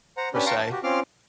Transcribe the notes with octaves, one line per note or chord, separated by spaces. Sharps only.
C5 F#5 A#5
C#4 D4 G4 B4
F5 G5 A5 A#5 C6 C#6
A5
F#4 G4
C4 C#4 F4 C6 D6 F6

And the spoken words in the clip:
per se.